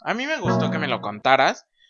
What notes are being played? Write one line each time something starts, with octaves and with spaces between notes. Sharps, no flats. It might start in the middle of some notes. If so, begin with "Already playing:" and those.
B2 F#3 A#3 C#4 E4